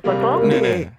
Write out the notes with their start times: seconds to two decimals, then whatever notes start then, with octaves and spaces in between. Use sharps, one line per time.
0.04 C3 G3 A#3 G4
0.35 A#4